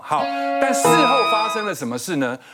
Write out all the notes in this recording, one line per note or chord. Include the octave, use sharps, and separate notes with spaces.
C#4 F5
E3 A#3 E5 B5 D#6